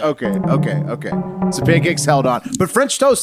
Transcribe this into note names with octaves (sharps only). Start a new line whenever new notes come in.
G3
F#3
E3
D3
F#3
F#3
C3
D3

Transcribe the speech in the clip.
Okay, okay, okay. So pancakes held on, but French toast.